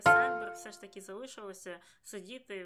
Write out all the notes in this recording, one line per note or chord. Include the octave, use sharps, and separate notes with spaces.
F4 A4